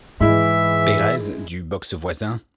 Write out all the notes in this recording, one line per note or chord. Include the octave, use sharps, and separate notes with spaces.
G#2 E3 G#3 E4 E5